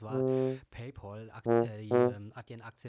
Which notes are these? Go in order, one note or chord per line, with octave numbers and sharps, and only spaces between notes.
C3
A#2
B2